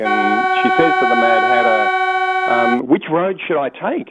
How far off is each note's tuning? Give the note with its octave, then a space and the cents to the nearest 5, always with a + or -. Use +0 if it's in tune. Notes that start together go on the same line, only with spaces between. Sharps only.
F#4 +10 F#5 +45